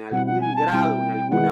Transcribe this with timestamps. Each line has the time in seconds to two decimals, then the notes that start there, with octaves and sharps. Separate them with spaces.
0.11 B2 G3 C4 E4 F#5
0.26 F#5
0.41 G#5
0.56 A5
0.71 B2 G3 C4 E4 G5
1.31 D#3 G#3 B3 E4 F#5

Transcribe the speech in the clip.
algún grado, en alguna